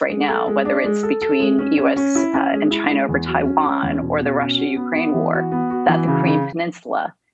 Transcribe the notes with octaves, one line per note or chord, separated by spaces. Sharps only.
G#3
A4
G#3
D4
G#3
A4
A4
G#3
C#4
C#4
C#4
E4
C#4
G#3
E4
G#3
E2
F#3
C#4
C#4
E2
B2
B2
C#4
F#4
B3
B3
E3
F#4
B3
F#4
E3
C#3
C#3